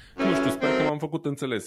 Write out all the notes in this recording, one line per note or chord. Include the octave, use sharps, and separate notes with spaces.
F#2 E3 A3 C#4 F#4
D#3 F#3 A3 C4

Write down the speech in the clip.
Nu știu, sper că m-am făcut înțeles.